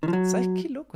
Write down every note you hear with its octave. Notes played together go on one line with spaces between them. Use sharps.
D#3
F3
F#3